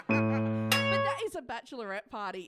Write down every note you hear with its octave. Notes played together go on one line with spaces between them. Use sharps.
A2 D#7
C#5